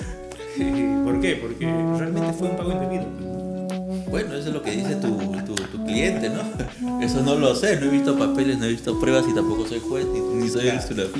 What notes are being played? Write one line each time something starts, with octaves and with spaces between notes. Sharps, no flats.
C#4
E3
E3
F#3
F#3
F#3
G3
A3
B3
C#4
E4
E4
F#4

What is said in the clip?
¿Por qué? Porque realmente fue un pago indebido. Pues, bueno, eso es lo que dice tu, tu, cliente, ¿no? Eso no lo sé, no he visto papeles, no he visto pruebas y tampoco soy juez ni, soy claro.